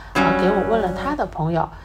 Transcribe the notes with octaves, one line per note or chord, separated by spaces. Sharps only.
G2 F#3 G3 C#4